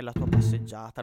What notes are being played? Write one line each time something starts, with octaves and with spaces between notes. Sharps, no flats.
E2
G#2
F3
A2